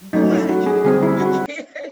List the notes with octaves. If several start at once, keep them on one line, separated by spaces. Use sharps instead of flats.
F#3 A3 C#4 D#4
E4
F#4
G#4
D3 G3 C4 G#4
E4
F#4